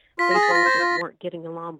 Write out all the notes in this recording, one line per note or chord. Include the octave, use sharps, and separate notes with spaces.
F4 B6
G#4 A#6
A6
F4
A#6
C5
F4